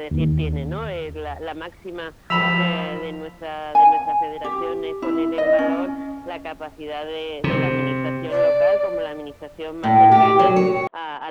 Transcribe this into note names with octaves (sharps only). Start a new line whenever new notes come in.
D#2
F3 B5 E6 B6 E7 F7
G#5
G4
E4
D#5
C#4
C3
D5
A2
G4
F#3
C#5